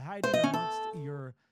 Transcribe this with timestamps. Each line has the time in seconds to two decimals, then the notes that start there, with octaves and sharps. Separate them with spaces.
0.23 C5
0.34 D#5
0.44 C#4
0.54 A4